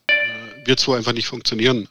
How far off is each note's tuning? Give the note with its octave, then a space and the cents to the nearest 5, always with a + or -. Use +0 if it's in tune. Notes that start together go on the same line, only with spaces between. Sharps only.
D5 +0